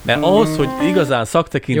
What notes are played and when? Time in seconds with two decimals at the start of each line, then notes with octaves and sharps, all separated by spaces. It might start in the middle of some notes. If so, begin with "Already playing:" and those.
0.16 D3
0.37 D#3
0.59 C4
0.80 D4